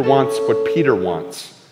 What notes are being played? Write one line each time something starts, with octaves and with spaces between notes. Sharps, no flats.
C#4 A4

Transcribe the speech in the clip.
wants what Peter wants